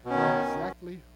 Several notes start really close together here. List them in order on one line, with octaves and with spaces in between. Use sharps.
B2 C#4 D#3